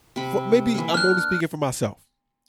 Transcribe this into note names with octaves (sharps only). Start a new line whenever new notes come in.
C3 B5
E3 A#3
D4 F6 F#6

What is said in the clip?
For, maybe I'm only speaking for myself.